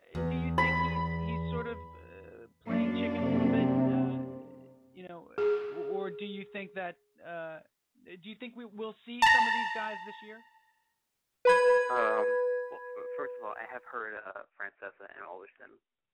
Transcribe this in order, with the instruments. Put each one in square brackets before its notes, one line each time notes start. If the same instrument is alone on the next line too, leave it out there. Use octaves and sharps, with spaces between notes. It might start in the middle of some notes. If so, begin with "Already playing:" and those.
[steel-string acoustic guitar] E2
[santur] B5
[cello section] F#2 A#3 D4
[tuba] C3
[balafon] G#4
[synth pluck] A5 A#5
[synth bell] B4 B5 G#6